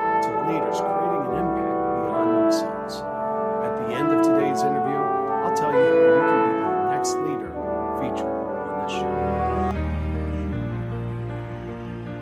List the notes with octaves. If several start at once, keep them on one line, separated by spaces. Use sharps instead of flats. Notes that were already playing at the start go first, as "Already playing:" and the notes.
Already playing: A2 E3 G3 A4
E2 B2 G3 B3 A4
G4
A2 E3 G3 B3 F#4
G2 D3 A3 E4
D4
G2 D3 A3
A2 F#3 A3 E4
F#4
C#3 F#3 A3 G4
A4
C#3 E3 A3 B4
A4
F#2 E3 B3 F#4
A2 G3 B3 D4
C#4
F#2 D3 G3 B3 D4
F#4
E2 B2 G3 B3 F#4